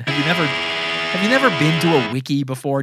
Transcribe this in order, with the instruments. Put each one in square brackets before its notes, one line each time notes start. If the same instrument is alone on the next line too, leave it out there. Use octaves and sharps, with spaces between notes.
[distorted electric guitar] E4 G#4